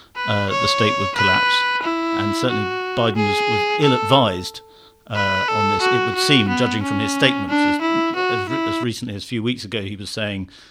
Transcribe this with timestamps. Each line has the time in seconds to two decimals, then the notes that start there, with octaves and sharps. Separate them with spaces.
0.16 B4
0.50 C#5
1.16 B4
1.82 E4
2.49 F#4
3.16 G#4
3.83 A4
5.15 B4
5.48 A4
5.82 F#4
6.15 F#4
6.48 B3
6.82 C#4
7.48 D4
7.81 E4
8.15 F#4
8.49 E4